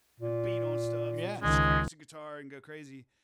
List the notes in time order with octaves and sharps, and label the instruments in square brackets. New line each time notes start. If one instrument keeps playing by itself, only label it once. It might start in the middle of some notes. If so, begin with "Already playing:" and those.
[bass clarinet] A#2
[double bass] C#2 D#3 [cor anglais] G#3